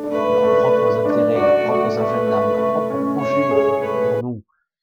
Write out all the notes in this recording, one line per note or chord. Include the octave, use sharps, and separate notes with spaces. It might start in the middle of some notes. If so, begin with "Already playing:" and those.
Already playing: D4 A4
A3 B4
A3
A3
D4
F#4 D5
A3
A3 B4
A3
A3
C#4
C#4 C#5
G#4
A3 B4